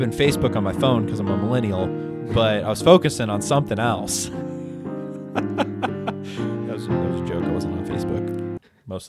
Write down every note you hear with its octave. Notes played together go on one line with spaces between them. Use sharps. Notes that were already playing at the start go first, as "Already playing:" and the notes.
Already playing: D#3 A#3 F4
G2 F3 A#3 D#4
G2 D3 F3 A#3
A#2 G#3 D#4
D#3 A#3 F4
G#2 D#3 A#3 D#4
D#3 A#3 D4 F4
G2 D#3 G#3 D4 F4
G2 F3 C4 F4
D3 F3 C4
D3 G3 C4 D#4
G#2 G3 D4 F4
D3 G3 D4
A#2 G#3 D4
F2 C3 F3 C4
D#3 G#3 D4 F4
G#2 F3 C4 F4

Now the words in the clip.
been Facebook on my phone because I'm a millennial, but I was focusing on something else. that was that was a joke. I wasn't on Facebook most